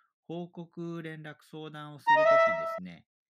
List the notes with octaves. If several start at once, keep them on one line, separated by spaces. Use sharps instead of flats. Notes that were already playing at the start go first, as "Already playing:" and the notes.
A#5
D#5
E5